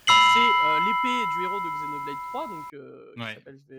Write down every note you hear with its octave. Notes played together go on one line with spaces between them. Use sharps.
B5 E6 C7 F#7